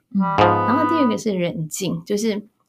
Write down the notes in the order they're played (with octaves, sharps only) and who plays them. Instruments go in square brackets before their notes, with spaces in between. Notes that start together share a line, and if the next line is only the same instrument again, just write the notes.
[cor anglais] G3
[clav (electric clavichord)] G#2 F3 [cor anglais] B3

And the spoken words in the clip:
嗯，然后第二个是冷静，就是